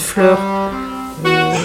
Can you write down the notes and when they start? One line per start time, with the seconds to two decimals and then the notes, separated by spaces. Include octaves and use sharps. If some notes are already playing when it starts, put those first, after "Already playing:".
0.16 G3
0.71 C4
1.24 F#4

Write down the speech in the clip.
fleurs euh,